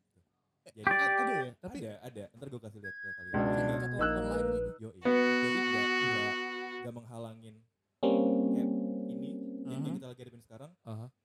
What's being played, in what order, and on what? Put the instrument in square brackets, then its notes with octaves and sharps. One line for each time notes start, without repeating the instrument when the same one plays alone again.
[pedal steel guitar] G4 D5
[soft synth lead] G#6
[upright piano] C#2 [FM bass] B2 [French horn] D4
[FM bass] A#1 [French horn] A#3 [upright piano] D#4 E6 F#6
[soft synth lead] B4
[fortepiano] B3 [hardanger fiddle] F#4
[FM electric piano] G3 A#3 C4 C#4